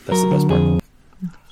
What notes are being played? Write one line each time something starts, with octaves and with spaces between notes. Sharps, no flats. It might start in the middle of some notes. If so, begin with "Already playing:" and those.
F#3 A#4
D3
F2 G#4